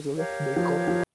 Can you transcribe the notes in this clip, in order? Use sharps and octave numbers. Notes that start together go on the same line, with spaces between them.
G4 A#4 C#5 F5
F3
F3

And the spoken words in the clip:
Zul ya, boykot